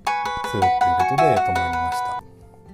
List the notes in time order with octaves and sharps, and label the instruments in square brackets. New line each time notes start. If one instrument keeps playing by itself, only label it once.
[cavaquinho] B4 G#5 C#6
B4
B4
B4 F#5 B5
B4 F#5 B5
F#4 G#5 C#6
F#4 E5 G#5
F#4 F#5
B4 F#5
B4
B4